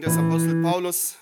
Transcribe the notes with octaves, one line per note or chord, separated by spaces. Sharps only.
E3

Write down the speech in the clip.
des Apostel Paulus